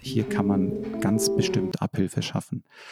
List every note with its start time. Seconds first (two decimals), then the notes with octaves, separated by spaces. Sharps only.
0.06 C3
0.28 G#3
0.50 C4
0.72 A3
0.94 E4
1.15 G4
1.37 F#3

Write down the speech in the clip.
Hier kann man ganz bestimmt Abhilfe schaffen.